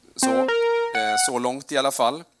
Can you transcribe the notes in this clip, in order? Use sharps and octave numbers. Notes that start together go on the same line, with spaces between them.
C4
A#4
F#5